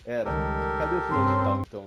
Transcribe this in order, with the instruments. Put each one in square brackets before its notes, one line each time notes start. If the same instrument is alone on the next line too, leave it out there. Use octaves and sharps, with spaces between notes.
[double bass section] C#2 D#3 G3 [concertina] G4 A4 A#4
[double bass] G2 C4 [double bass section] C#4 [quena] C6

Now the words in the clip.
Era. Cadê o fulano de tal então?